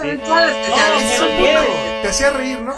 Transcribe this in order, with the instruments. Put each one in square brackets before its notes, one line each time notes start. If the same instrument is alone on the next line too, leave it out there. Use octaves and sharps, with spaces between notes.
[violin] A3 C#5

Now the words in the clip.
sí, sí. todas las que No, puto, Te hacía reír, ¿no?